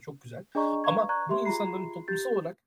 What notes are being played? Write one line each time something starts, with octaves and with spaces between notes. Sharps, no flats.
D4 G#4 D5 D#5 A#5 C#6
B4 F5 A#5 C#6 G#6
D5 A#5 C#6 F#6 G#6
G4 E5 C6
F4 G#4 A#5 B5 C7
G4 G6 A6